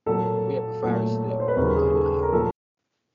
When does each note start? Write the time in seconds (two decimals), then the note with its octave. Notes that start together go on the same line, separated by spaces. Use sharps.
0.06 A#2 F#3 A#3 A4
0.82 A#2 F#3 A3
1.30 C#5
1.40 C5
1.48 B4
1.57 D#2 C#3 F#3 A#4
1.76 G#4
1.95 A4
2.23 A#4
2.32 A#2 F3 A4